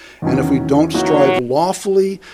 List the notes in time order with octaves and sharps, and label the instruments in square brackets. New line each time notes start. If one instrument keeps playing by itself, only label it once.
[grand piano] E2 D#3 F#3 C#4
[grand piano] E3 A#3 D#4 F#4 [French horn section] F#3